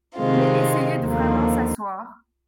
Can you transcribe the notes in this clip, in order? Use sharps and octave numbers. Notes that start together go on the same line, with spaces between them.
C3 D#3 G#3 C4 F4
D#2 D3 F3 A#3